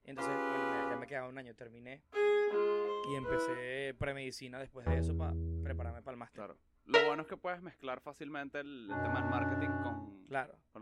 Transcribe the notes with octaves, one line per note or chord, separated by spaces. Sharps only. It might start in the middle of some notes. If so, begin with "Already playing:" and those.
C#4 F4 G4 G#4 B4
G#4 G#5
G#3 F4
C5
E4 B4
E2
A#4 E5
F#2 B2 C#4 D4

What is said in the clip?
Y entonces, bueno, me- ya me quedaba un año, terminé y empecé premedicina después de eso para prepararme para el máster. Claro. Lo bueno es que puedes mezclar fácilmente el, el tema del marketing con, Claro, con